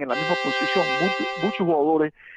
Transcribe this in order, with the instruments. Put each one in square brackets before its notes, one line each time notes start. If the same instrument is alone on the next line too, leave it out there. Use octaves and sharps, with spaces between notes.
[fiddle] G4 C5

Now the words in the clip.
en la misma posición mucho- muchos jugadores